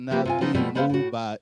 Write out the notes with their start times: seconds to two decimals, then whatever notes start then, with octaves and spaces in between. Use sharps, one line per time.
0.11 F3 A#3 G4 B4
0.25 C3 F4 G#5
0.41 F3 B3 D#4 E4
0.55 B2 F3 G3 A3 B3
0.75 G#3 B3 C5 E5 F5
0.90 A2 F#4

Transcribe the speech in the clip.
not be moved by